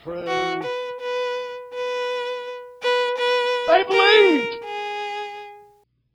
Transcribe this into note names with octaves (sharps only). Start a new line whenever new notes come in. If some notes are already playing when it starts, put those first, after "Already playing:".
F#4
B4
B4
B4
B4
B4
A#4
G#4